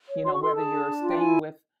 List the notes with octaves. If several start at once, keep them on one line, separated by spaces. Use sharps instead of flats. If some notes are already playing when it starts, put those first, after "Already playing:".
C#5
F#4 C6
C#6
A4 C6
G#4 A5
D4
D4
F4
G5
E4 G#5